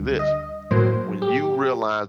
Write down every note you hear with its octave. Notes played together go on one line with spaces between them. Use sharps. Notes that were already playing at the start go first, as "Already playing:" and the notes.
Already playing: D2 D3 G3
D#5
A2 F#3 A#3 C5
G4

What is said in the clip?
this. When you realize